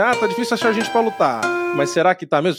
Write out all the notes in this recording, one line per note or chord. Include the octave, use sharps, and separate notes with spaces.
A#4
E4
G5
F4